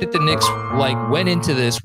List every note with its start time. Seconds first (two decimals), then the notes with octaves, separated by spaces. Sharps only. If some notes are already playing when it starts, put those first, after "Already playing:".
Already playing: A#3
0.15 D6
0.29 A2
0.43 C6
0.70 A#2